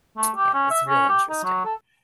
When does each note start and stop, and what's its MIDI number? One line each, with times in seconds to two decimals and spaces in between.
0.17 0.31 57
0.36 0.53 67
0.54 0.68 61
0.71 0.82 76
0.88 1.08 61
1.09 1.23 67
1.30 1.39 63
1.44 1.62 54
1.65 1.74 69